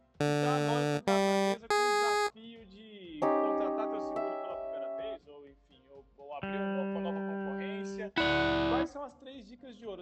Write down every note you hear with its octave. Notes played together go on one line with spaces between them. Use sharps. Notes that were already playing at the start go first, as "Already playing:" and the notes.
D3
G3
G#4
C#4 D#4 G4
E5
G3
E4 D5 F#5